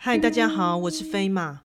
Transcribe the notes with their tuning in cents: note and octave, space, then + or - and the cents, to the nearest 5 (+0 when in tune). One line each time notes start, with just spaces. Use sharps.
D#4 +15